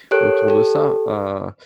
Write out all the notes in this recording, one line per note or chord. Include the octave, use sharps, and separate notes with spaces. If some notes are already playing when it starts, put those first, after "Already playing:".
G4 A4 A#4 C#5 F#6 D7
G4 A4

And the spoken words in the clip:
autour de ça, euh,